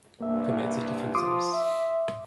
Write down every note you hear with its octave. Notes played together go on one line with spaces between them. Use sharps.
C2 G2 A#3 E5
F3 F4 C6 D6 D#6
E5